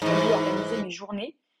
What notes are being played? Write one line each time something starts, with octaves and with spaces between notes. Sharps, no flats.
G#2 E3